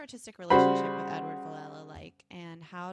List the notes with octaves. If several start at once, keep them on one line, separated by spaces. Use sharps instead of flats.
C#3 G3 F#4 C5 B5